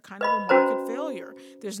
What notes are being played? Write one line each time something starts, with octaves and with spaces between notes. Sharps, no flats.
B4 D#5 B5
C#4 F#4 B4 C5 A#5